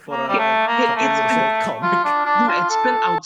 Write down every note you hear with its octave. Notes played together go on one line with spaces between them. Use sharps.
A#3
G3
A3
A#3
A3
F4
D4
D4
F4
A4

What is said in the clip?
For a It- couple it's years been- old comic. yeah it's been out